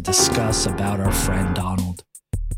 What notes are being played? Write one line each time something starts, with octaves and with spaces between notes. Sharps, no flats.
F#4
E1 D#2 C#3 F4 G4
E1 D#2 C#3